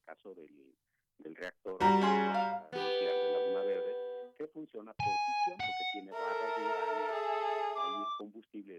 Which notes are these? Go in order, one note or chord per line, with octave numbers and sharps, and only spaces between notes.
G3 F#4 A#5
C#4 G#4 C6
F5
B3 G4
G#5
F#5
A4 A#4 E5
G#4
D6